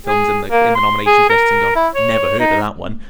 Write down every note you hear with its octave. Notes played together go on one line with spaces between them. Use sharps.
G#4
A#3
C6
G#4
A#4
E4
C#5
D#4